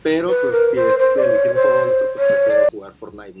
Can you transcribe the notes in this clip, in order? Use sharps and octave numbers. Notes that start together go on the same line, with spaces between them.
B4
A#4
C5
C5
D5
C#5
C5
C#5
D5